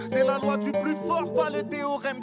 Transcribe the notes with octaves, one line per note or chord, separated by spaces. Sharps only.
G3 C5
G#3
G3 D5
D#4
F4
F4
B4
G#4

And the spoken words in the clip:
C'est la loi du plus fort, pas le théorème